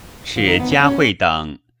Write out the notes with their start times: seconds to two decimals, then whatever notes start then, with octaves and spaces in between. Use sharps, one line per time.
0.36 F3
0.48 D#4
0.60 B3
0.72 C#4